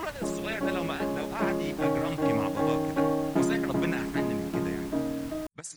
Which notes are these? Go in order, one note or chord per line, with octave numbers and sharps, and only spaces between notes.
F3 G#3 C#4
F3 G#3 C#4
F3 G#3 C#4
F3 G#3 C#4
D#3 C#4
D#3 C#4
D#3 C#4
D#3 C#4
C#3 F3 G#3
C#3 F3 G#3
C#3 F3 G#3
C#3 F3 G#3
C#3 A#3 D#4
D#4